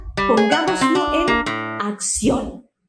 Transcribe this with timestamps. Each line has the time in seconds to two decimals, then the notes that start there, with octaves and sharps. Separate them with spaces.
0.17 G3
0.37 G#4
0.52 F#5
0.68 F#3
0.81 C4
0.95 D4
1.28 A#3
1.46 A2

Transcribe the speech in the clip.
pongámoslo en acción.